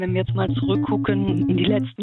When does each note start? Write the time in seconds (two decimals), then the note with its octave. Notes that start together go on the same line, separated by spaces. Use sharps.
0.08 A#2
0.28 A#2
0.48 A#2 C#4
0.57 C4
0.62 C#4
0.68 A#2
0.75 D4
0.88 A#2 C#4
1.08 A#2 C#4
1.28 A#2 D4
1.42 C#4
1.48 A#2
1.55 C#4
1.68 A#2 C4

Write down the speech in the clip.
wenn wir jetzt mal zurückgucken in die letzten